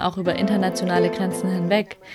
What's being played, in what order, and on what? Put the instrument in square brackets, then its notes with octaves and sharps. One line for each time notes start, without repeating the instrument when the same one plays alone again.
[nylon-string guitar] F3 [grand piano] C4
[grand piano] A3
B3
[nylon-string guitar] F3
[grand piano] A3
B3
[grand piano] A3 [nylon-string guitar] A4
[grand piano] B3
[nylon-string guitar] F3
[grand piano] B3